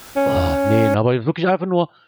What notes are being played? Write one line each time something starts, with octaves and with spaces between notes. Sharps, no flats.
C#4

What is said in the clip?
oh, nee, aber wirklich einfach nur,